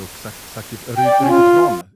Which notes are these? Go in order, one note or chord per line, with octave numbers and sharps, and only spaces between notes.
G5
D5
G5
C#4
F4